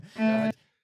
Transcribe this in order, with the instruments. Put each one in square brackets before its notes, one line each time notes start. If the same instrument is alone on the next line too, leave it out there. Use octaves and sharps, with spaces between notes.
[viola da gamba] A3